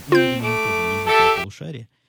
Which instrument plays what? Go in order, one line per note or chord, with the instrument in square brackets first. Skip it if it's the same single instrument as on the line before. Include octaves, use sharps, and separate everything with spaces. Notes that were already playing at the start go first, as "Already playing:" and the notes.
[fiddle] C4 [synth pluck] F4 G6
[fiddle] A3 D6
[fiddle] G4 E5 [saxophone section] A4